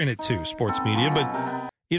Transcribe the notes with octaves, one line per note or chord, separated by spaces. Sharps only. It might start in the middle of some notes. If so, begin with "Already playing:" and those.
D#4
B3 C4 A4
F3 F#3 C#4
B2
C3 A#4 G5
B3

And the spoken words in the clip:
in it too sports media but you